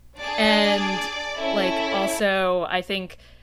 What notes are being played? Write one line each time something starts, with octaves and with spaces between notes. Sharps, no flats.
D4 G#4 D5
C#4 E4 A4